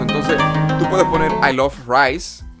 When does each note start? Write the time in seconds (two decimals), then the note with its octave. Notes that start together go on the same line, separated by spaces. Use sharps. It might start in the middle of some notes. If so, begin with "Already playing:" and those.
Already playing: D#3 G#3
0.09 C4 D#5
0.24 C4 C#5
0.38 D#3 D5
0.54 D#3
0.69 C4
0.84 D#3
0.99 F#3
1.14 F#3
1.29 A3